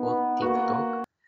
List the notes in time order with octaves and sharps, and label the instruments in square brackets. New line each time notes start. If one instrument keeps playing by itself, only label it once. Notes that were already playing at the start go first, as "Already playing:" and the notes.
Already playing: [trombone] B3 [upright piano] D#4
[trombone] A#3 [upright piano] F#4